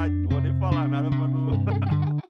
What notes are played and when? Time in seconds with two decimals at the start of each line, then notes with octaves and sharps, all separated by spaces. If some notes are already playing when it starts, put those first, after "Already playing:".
Already playing: F2 D4
0.30 C3 C4
0.71 C3 D4
1.11 C3
1.52 G2
1.91 D3